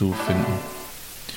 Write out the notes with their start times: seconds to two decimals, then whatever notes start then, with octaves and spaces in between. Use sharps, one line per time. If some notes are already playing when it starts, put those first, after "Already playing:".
0.12 A2
0.19 D4
0.27 A3
0.34 B2
0.42 D3